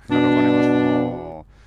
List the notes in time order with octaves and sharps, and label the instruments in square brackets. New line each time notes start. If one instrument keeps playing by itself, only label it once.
[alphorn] B2 [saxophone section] D4